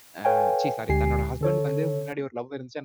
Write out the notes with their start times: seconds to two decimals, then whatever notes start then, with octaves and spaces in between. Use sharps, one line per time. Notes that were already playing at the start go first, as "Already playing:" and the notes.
0.24 A4 B4 C#5 F5 G5 G#5
0.89 D2 D3 G#3 G4 G#5 C7
1.41 D3 A4 C#5